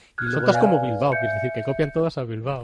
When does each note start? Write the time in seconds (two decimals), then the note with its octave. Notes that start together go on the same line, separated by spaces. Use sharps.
0.18 F6 F#6 G#6
0.51 B4 D5 F5 G#5
1.12 E5 G6 C#7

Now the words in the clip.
y son luego todas ya- como Bilbao, quiere decir que copian todas a Bilbao.